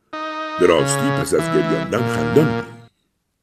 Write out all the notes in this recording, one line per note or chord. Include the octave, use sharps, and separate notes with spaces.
D#4
C#3
E3
A#2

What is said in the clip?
به راستی پس از گریاندن خنداندی.